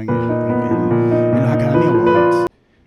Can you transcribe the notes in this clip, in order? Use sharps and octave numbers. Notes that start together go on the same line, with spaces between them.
A#2 B4
D#4
B3
F3
A#2
D#4
A#2
D#4
F3 B4
F3
B4
F4 D5